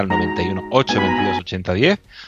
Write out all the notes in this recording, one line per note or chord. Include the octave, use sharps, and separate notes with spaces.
G#3 D#4 F#4 A#5
G#3 B3 D#4 F#4 G#5
B5
A#5
G#5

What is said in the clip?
al 91 822 8010